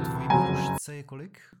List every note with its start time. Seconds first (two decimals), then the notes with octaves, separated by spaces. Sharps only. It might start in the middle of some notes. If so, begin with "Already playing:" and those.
Already playing: D2 C3 E3 A5
0.30 F#1 F2 C#3 F#3 G#5 A#5